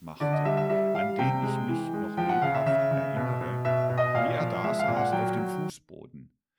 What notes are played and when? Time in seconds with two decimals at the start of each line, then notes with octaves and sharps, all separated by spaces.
0.20 D3 D5
0.33 D#5
0.45 G3 E5
0.57 E5
0.69 G3 E5
0.94 G3 F5
1.19 C3 G5
1.43 G#3
1.68 E3
1.93 G#3
2.17 F3 G5
2.29 F#5
2.42 C#3 F5
2.54 E5
2.66 C#3 E5
2.91 C#3
3.16 B2
3.41 B2
3.65 B2 E5
3.89 B2
3.97 D#5
4.14 A#2 F5
4.39 F3
4.63 G#3 E5
4.79 F5
4.88 A#2
4.96 F#5
5.12 F#3 G5
5.37 F#3